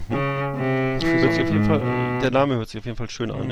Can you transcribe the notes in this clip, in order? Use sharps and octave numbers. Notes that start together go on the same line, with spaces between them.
C#3
C3
E3
G#2
B2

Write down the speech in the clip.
Mhm. Hört sich auf jeden Fall, der Name hört sich auf jeden Fall schön an, Mhm.